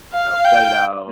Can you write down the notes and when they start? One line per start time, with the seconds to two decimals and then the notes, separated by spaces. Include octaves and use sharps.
0.13 F5
0.44 G5